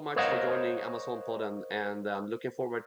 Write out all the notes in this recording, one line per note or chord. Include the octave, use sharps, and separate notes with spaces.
A#4 C5 C#5 D#5 F5 F#5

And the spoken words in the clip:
much for joining Amazon Pod and, and I'm looking forward